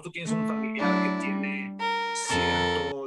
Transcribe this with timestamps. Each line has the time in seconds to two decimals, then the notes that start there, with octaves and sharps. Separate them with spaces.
0.24 A3
0.78 F#3 D4 E4
1.22 G3
1.79 A#4
2.27 F2 A4 A#4